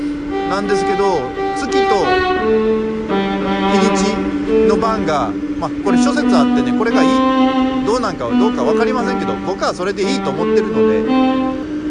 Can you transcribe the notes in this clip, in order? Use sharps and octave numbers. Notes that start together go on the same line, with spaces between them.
G4
G4
G4
G4
F#4
A3
G3
G3
A3
G3
B3
B3
C4
B3
A3
G3
G3
A3
A3
C4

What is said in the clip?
なんですけど月と日にちの番がまあこれ諸説あってねこれがいいどうなんかどうか分かりませんけど僕はそれでいいと思ってるので